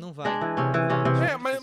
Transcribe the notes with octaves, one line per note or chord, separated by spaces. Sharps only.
G#3 D4
E3
C3 C#4
E3
C3 C#4
C3